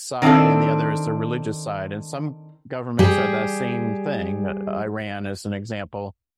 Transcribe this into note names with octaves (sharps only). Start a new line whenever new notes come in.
D#3 C4 D4 E4 A4
G3 G#4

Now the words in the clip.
side and the other is the religious side. And some governments are the same thing. Uh, Iran is an example,